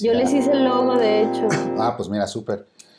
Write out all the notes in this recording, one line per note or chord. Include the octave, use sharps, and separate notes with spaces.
A#2 G3 C4 D#4 C5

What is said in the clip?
Yo a- les hice el logo, de hecho. Ah, pues mira, súper.